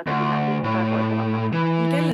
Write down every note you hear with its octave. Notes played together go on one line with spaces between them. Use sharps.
D2
A2
E3